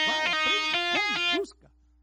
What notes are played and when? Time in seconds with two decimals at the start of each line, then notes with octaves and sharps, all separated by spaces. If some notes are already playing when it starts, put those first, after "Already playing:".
Already playing: D#4
0.26 F4
0.33 D#4
0.74 F4
0.96 G#4
1.17 F4